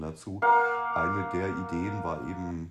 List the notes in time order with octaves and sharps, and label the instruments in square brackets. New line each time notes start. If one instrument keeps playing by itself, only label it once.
[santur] A#3 F5 F#5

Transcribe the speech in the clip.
dazu. Eine der Ideen war eben,